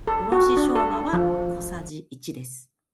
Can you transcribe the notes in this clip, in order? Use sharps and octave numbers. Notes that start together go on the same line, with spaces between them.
A4
F#4
D4
A4
F3